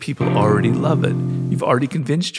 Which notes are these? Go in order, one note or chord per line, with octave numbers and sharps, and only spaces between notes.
C3 F3 D4 F4 G4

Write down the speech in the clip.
people already love it. You've already convinced